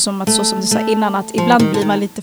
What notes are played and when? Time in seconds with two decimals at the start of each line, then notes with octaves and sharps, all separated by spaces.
0.27 A3
0.71 A3
1.38 F3
1.59 D#3
1.74 D3
1.81 D#3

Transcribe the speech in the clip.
som att så som du sa innan att ibland blir man lite